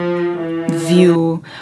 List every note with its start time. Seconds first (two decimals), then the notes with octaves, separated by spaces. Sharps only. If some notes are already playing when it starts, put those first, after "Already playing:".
Already playing: F3
0.43 E3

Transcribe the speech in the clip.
view